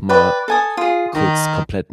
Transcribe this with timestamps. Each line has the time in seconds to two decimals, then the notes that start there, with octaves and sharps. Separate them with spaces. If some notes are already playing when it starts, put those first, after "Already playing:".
0.09 B4 D5 G5
0.48 A4 G#5 D#6
0.77 F4 G#4
1.15 D#3 D#5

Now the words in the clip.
mal kurz komplett